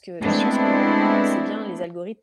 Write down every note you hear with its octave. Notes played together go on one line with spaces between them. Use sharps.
G#3 A3 B3 C4 D4 E4